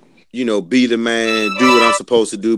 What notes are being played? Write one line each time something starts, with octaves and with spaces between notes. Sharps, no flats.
E6
D5 B5 E6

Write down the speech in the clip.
you know, be the man, do what I'm supposed to do.